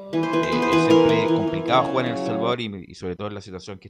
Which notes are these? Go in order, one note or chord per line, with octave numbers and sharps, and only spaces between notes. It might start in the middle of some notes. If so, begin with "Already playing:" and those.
Already playing: G3
E3 B4
C5
E3 B4
C5
B3 B4
C5
E3 B4
E3 A#4
E3
E3
E3
C#3
C#3
F#3
F#3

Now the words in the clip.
eh, es siempre complicado jugar en El Salvador y, sobre todo en la situación que